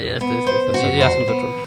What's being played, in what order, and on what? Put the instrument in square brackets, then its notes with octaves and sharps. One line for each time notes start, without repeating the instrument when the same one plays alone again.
[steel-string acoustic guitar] B3
C5
F#4
C5
B3